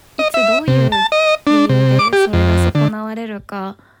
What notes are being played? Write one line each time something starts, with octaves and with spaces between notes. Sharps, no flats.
D#5
E5
C3
A5
D#5
D4
C3
D6
G4
F2
D3